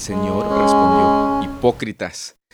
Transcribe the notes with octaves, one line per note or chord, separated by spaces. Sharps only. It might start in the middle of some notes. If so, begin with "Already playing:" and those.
G#3
C#4
G#3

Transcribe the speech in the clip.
Señor respondió, Hipócritas,